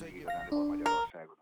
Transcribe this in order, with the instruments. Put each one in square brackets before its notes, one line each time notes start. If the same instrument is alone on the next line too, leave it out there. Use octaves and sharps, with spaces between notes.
[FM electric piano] F5 A#6
D4
[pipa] A#4